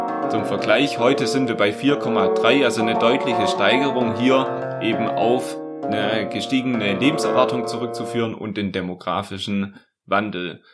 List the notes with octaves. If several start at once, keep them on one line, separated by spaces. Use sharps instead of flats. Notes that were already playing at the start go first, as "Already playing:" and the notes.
Already playing: F#3 A#3 C4 D#4
D#3
C#3
C3
A#2
A2
A#2
A#2
A2
A2
F#3
F#3 A#3
F3 A3
F#3
F#3
F3
F#3
F3
F3 A3
C3
A#2
A#2
C3
C3
C#3
C#3
D#3
C#3
C3
A#2
C3
A#2
A2
A#2
A2
A#2
A#2